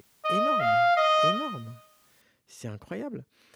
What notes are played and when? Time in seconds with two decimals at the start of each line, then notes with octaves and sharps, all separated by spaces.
0.25 D#5
0.60 F5
0.97 D#5